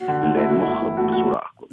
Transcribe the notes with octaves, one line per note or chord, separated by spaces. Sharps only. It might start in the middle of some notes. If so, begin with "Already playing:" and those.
Already playing: F#4
D3
D2
A3 E4
A3 F#4
E4
G1
E3
A3 F#4
F#4